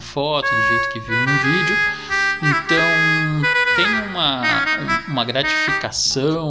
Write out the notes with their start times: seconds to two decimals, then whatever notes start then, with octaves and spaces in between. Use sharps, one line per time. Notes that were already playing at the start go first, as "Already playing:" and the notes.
0.43 C#5
1.10 B4
1.27 G4
1.43 G#4
2.10 G4
2.43 G4
2.52 E4
2.68 G4
2.77 G#4
3.43 B4
3.54 B4
3.66 B4
3.77 A#4
3.85 G#4
3.93 G4
4.43 D#4
4.54 C#4
4.66 D#4
4.88 E4
5.43 D#4
5.68 G4